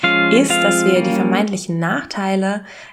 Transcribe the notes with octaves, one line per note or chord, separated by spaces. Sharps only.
F3 G#3 C#4 F4 F5
F3 G#3 C4 F4 F5
G3 A#3 C#4